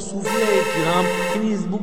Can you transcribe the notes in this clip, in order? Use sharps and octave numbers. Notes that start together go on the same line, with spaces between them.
A4 C5 A#5 E6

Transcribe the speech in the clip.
Sufiya Kiram in his book